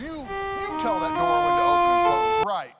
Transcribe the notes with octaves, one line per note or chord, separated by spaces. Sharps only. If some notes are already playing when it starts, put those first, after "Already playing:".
G4
D#4
F4
A4